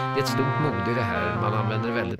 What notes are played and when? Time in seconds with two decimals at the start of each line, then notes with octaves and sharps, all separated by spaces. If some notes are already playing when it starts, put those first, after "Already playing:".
Already playing: C3 C4
0.28 A#2 A#3
0.71 A#3
1.14 A#2 G#3
1.36 F3
1.57 G3
1.72 C4
1.87 C#4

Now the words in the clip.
det är ett stort mod i det här. Man använder det väldigt